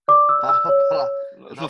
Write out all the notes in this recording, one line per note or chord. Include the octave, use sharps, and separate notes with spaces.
D5 D6
E6
D5
E6
C#5